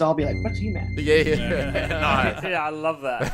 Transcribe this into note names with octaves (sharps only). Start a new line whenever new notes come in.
A#1 F#2 C7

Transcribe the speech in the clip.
I'll be like, "What's He-Man?" Yeah, yeah. nice. yeah, I love that.